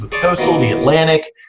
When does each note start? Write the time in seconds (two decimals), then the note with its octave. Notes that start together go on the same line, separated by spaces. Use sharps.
0.12 G#4 C#5 D5 A5 C6
0.38 B2 D#3 E3 A#3